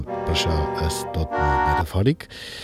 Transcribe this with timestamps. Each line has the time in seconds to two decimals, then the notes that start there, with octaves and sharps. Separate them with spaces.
0.05 B2 G3 A#3
1.30 A#3 D4 F#4 A#4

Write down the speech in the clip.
per això és tot molt metafòric,